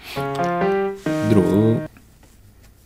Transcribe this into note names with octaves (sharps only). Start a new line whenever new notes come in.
C#3 C#4
F3 F4
G3 G4
D#3 D#4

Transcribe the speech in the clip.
Друго.